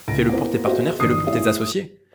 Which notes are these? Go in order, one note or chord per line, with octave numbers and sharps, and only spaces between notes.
C#2 A#6 D7
A#3 B3 E4 A#4 C5
F#4 G#4 A4 C5 D#5 E5
G1 D#3 E3 D#6 C7
A3 E4 G#4 C#5 E5